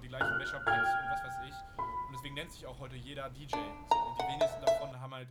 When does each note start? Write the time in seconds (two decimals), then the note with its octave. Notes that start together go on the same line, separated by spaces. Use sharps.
0.21 F6 F#6
0.67 G5 F6 G#6
1.79 B5
3.53 D4
3.91 A#5
4.19 F#5
4.41 E5
4.67 E5